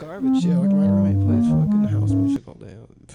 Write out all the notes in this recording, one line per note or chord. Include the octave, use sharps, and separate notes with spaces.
C4
F3
G3
G2
G2
A#3
D#3
G#3
G#2
C#4